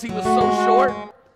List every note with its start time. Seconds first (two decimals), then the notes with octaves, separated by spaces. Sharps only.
0.09 F#3
0.25 A3 F#4
0.41 G#3
0.57 F#4
0.88 G#3